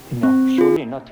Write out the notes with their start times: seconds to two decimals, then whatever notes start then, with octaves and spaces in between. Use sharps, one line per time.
0.23 C4
0.58 F4 G#4